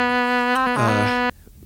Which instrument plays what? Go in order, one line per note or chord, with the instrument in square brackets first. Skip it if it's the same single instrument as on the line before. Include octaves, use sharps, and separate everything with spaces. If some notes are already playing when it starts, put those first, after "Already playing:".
Already playing: [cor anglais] B3
C4
B3
G#3
B3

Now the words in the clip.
äh,